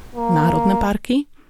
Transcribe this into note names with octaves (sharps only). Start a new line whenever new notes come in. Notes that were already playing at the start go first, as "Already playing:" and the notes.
A#3